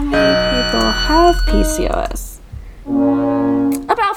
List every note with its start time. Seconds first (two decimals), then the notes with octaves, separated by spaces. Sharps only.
0.13 B1 D#5 F#6 G6
1.48 D#4
2.87 A#2 C#4